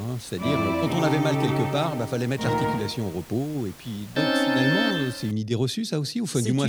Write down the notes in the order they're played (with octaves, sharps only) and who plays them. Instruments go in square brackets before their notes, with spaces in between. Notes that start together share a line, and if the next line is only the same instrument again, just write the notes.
[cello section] F2 E4 D5
C#3 D#4 G4 A4
D2 A#2 D#3 A#4
[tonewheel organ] C4 C#4 D#4 A5 G6 A6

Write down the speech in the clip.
Hein. C'est-à-dire, euh, quand on avait mal quelque part, bah, fallait mettre l'articulation au repos. Et puis, donc, finalement, euh, c'est une idée reçue, ça aussi Ou enfin, du moins,